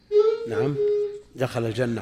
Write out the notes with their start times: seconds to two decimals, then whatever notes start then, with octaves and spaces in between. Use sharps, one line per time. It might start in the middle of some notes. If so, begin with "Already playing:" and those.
0.11 G#4
0.19 A4
0.27 A#4
0.51 A4
0.74 G#4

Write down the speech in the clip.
نعم دخل الجنة